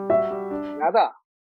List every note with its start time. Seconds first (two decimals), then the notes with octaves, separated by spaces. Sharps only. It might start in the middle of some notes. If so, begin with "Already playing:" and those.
Already playing: G3
0.10 F#4 E5
0.31 G3
0.51 D4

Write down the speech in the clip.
Radha.